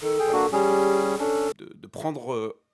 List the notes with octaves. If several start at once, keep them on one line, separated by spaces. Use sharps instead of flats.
D#3 A4
G#4 G5
A#3 D4 F#4
G3 C#4 G4 G#4
C#4 D4 A4